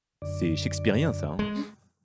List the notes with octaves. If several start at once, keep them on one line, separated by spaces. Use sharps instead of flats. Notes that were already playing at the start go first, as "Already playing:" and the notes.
F#2 D3 D5
G#3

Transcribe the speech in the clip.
C'est shakespearien ça, hein?